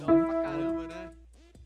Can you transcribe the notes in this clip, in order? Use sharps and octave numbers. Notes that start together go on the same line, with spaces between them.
E4